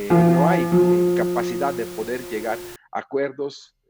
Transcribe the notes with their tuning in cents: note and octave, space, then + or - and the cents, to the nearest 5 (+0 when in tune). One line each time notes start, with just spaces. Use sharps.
F3 -40
F3 +25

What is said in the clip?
no hay capacidad de poder llegar a acuerdos.